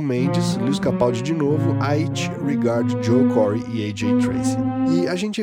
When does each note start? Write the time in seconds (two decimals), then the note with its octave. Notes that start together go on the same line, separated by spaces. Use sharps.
0.20 A#2 F3
0.52 G3
0.84 F#3
1.47 A2 C#3
2.11 F3
2.42 A#3
2.74 A2 B3
4.02 A2 B3
4.34 C4
4.65 C4